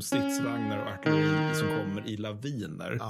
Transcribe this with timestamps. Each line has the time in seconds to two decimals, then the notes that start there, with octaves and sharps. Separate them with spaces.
0.12 C#4
1.06 D#3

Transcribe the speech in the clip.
stridsvagnar och artilleri som kommer i laviner.